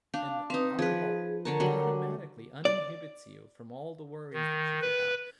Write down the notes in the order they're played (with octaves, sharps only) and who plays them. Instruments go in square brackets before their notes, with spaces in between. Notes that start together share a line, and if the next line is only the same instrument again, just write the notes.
[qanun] D4 [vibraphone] F5
[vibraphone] C4 B4 D#6 [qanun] D#4 F5
[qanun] F3 B4 [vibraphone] G#4
[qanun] D3 C#5 A5 [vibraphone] A#4 A#5
[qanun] D3 F#3 G3
[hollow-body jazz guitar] D5
[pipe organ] D#3
B4